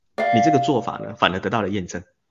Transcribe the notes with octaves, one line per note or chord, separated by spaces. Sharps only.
D5 F5